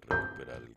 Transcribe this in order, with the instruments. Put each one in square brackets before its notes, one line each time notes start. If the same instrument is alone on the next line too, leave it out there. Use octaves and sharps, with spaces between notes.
[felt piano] G6